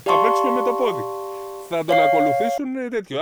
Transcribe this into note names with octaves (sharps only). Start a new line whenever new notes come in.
G4 D5 F5 A5 C6 C#6
C#5 F5 C7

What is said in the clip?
Θα παίξουμε με το πόδι. Θα τον ακολουθήσουν ε, τέτοιο.